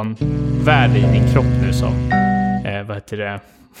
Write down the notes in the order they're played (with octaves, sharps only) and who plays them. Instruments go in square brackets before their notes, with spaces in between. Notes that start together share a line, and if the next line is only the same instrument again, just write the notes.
[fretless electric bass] B1 D3 [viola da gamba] B2
[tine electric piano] D2
G3 F#5 A#6